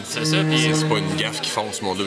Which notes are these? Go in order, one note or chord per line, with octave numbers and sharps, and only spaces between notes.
D#3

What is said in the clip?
C'est ça, puis. C'est pas une gaffe qui fonce mon là.